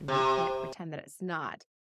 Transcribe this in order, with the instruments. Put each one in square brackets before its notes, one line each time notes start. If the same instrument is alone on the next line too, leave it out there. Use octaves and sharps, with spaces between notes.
[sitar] C3